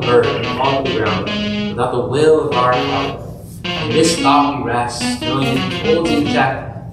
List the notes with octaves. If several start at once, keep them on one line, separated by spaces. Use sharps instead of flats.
D#3
C#3
B2
C#3
F3
F#3
G#3
F3
C#3
F3
D#3
F3
F3
C#4
B3
D#4
A#3
F#3
F3
G#3
A#3
B3